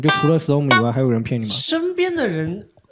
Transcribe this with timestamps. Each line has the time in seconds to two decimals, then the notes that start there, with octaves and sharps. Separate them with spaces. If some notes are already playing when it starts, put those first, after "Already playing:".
0.08 G4
0.71 F#4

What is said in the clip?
就除了 Storm 以外，还有人骗你吗？身边的人